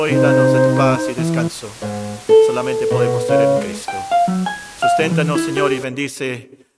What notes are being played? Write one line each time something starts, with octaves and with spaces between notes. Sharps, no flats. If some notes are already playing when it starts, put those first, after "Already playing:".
C3 D#4 C5
E3
G#2
A4
B2
C#3
G#3
G5
F5
F#3
G#5
F5
C2
E3
E4
G4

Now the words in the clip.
hoy, danos de tu paz y descanso. Solamente podemos tener en Cristo. Susténtanos, Señor, y bendice